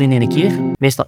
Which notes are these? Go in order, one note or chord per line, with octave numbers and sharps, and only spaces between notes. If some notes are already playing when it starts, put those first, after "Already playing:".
Already playing: C4
C3 F3
C3 F3